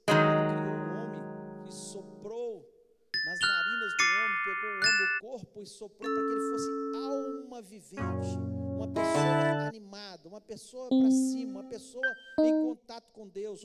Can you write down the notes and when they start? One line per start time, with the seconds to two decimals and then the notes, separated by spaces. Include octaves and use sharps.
0.08 D#3 F#3 G#3
3.14 A6
3.41 F6 F#6 F7 G7
3.99 D6 A6 C7 C#7 D#7
4.82 F#6 A6 E7
6.02 C#4 A4 E6
7.97 F#2 A#2 C#4
8.96 G#3 E4
9.15 D3 E5 A5 F#6
10.91 C4
12.03 G6
12.38 D#4